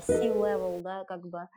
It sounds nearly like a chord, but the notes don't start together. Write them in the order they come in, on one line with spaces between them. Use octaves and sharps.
B4 D#5 A4